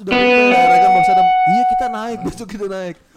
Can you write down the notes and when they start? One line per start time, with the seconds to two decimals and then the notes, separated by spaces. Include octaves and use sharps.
0.12 B3
0.52 F#5